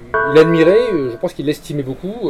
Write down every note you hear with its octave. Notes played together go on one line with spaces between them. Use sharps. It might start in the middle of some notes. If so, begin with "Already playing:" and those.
A4 E5 B5 C#6 F#6 G6